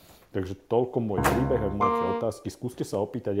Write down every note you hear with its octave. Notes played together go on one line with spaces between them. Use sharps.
C#2
A#3 C6 D6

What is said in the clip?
Takže toľko môj príbeh. Ak máte otázky, skúste sa opýtať.